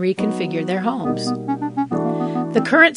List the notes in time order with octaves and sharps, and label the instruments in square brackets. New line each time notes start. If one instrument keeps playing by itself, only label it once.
[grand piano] F#3 B3 D#4 F#4
[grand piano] B2 G3 A#3 D#4 [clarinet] B3
[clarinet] B3
C#4
D4
C#4
[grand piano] E3 A3 D4 F#4 [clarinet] B3
[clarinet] A#3
B3
B3
C4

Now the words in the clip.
reconfigure their homes. The current